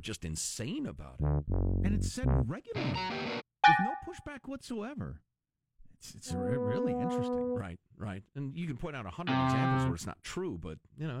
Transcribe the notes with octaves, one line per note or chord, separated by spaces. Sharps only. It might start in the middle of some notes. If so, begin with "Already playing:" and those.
D2
F#1
C2
C3 A3 C4 D4 D#4
F#3 A#5
A#3 B3 G4
A#3 B3 D4 F#4 A#4
G5 G#5 D6 F#6 A6 A#6
B3
C3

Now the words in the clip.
just insane about it. And it's said regularly with no pushback whatsoever. It's, it's really interesting. Right, right. And you can point out a hundred examples where it's not true, but you know,